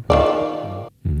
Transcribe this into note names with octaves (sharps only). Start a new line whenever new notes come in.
D#3 F3 D5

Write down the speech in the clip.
Hm.